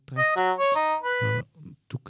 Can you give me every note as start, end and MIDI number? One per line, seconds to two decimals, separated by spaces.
0.17 0.33 75
0.36 0.51 54
0.58 0.75 73
0.75 0.94 63
1.03 1.39 71